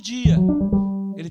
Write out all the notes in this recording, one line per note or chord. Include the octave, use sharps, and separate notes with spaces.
E3
F#3
D4
G3
G3